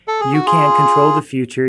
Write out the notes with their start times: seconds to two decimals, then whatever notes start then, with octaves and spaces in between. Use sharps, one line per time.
0.08 A4
0.21 G#4
0.33 F#4
0.46 F4 G#4